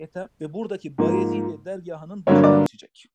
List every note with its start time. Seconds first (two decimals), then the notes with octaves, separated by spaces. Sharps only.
0.98 G#2 F3 A#3 D#4
2.27 G2 D3 F#3 A#3 D4 C#5
2.44 D5